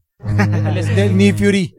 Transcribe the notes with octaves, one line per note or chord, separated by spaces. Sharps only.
G#2
G#2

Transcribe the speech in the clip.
Él es, del Nick Fury.